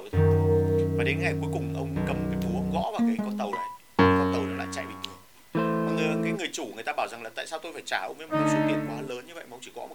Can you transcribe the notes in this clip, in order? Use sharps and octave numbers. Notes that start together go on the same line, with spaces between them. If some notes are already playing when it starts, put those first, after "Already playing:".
F#2 D#3
B1
A#3
G#3
B5
F#2
E3 A3 C5
D3 A3 D#4